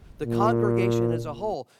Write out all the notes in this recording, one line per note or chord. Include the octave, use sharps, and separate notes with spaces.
A#2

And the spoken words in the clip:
the congregation as a whole.